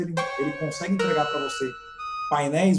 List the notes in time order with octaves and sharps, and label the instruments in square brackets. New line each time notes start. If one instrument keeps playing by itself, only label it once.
[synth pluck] C5 G5 C#6 [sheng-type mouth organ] C#5
[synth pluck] A#4 [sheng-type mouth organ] E6 F#6
[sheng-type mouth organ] D#6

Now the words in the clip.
ele, ele consegue entregar para você painéis